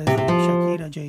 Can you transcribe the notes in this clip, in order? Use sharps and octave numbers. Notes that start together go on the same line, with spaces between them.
C3
C3
F3